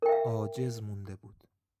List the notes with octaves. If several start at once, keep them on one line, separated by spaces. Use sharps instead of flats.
A#4 E5 F5 G5